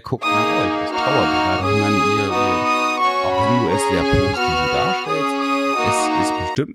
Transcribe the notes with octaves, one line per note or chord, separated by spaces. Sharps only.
A#3 D#4 G#4 D#6
A#3 D#4 F#4 F6
C#4 G#4 D#6
B3 D#4 F#4 D#6
D#6
C#4 F#4 C#6
B5
C#4 G#4 A#5
G#5
B3 F#4 F6
C#4 G#4 D#6
D#6
A#3 D#4 F#4
A#5